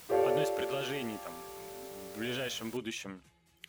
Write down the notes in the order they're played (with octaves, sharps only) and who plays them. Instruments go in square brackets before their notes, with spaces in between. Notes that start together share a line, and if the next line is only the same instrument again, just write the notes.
[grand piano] F4 G4 A4 C#5 D5 F5